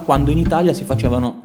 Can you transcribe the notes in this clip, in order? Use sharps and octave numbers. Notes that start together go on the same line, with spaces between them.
B1
G3
A2
F2 A#3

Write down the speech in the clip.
quando in Italia si facevano